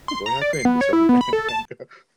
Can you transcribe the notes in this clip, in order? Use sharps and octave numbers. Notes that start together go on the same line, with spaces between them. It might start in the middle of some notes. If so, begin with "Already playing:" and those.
C6
A#5
D5
C7
B3
C#5
E4
B3
B5
A4
A5